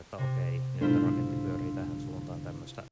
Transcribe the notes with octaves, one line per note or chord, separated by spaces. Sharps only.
C3
B1 G#2 D3 E4 F4 C5